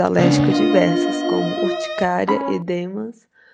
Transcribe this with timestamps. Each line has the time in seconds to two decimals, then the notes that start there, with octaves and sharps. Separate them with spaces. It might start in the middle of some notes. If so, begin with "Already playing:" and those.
0.19 C#2 A#3 B3 C#4 D4
0.51 F4 D#5
2.29 C#4 B5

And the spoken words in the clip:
alérgicas diversas, como urticária, edemas